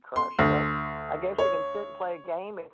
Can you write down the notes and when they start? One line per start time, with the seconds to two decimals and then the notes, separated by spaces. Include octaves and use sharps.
0.16 C6
0.39 D2
1.38 C#5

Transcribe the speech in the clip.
Crush. So I guess you can sit and play a game if